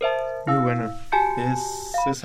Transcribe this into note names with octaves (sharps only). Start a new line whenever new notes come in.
A#4 C5 E5 A5
E4 F5 E6
F#4 G4 G#5 A5 G6 C#7
F5 B5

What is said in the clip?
muy buena. Es, es